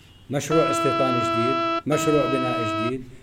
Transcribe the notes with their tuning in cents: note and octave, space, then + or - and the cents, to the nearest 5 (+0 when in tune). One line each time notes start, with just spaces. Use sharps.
E4 +20
E4 -30